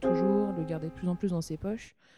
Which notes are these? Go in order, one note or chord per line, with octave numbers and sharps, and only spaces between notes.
C4 G#4